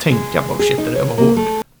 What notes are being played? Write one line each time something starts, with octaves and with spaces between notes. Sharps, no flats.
G#3
G#4
D#4
C#5
A#3
A3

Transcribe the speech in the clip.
tänka på shit det där var hårt